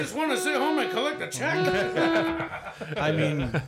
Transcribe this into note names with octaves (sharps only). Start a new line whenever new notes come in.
F#4
F#4
E4